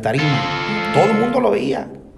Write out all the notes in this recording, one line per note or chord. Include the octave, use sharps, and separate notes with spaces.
F4 A4